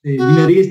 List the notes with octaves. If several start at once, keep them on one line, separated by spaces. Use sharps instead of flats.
F#4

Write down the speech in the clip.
eh, minerías